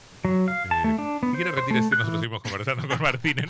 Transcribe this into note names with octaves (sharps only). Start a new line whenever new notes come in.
F#3
F5
A5
A3
D4
B3
C5
C5
A3
F#6
E3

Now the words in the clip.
eh, eh, si quiere retírese, nosotros seguimos conversando con Martínez.